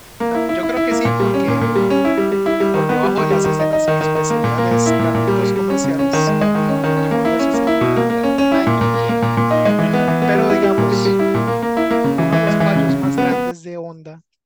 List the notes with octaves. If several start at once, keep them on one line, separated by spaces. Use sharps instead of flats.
A#3
E4
E4
E4
E4
A#3
A#2
G3
C#4
A#2
A#2
G3
C#4
E4
G3
G3
E4
G3
D#3
B3
G3
D#3
G3
D#3
D#4
D#4
D#3
D#3
D#3
A#3
A#2
A#3
A#2
E4
A#2
A#2
G3
G3
G3
C#4
C#3
C#4
D#3
G#3
G#3
D#3
C#4
D#3
C#4
A#3
E4
C#4
A#3
E4
B2
A#3
A#3
C#4
C#4
E4
A#2
A#2
A#3
A#3
A#2
A#2
D#4
G#3
E3
B3
E3
B3
G3
E4
G3
A#2
G3
G3
E4
A#2
A#3
A#3
E4
A#3
C#3
E3
E3
G#3
E3
C#3
C#3
C#3
B3
B3